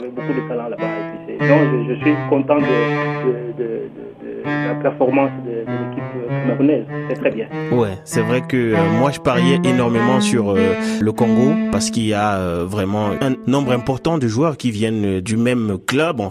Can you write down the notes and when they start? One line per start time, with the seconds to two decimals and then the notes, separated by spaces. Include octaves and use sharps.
0.17 D#3
0.78 E3
1.39 D3
2.00 C3
2.61 D3
4.44 D3
5.06 C3
5.67 B2
5.97 C3
6.28 C#3
6.89 D3
7.51 D#3
8.11 E3
8.72 E3
9.33 F3
9.64 F#3
9.95 G#3
10.56 A3
11.17 A3
13.01 A3
13.61 A3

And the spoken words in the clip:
avait beaucoup de talents là-bas. Et puis non, je, je, suis content de, de, de, de la performance de, l'équipe camerounaise. C'était très bien. Ouais, c'est vrai que euh, moi je pariais énormément sur euh, le Congo parce qu'il y a euh, vraiment un nombre important de joueurs qui viennent du même club en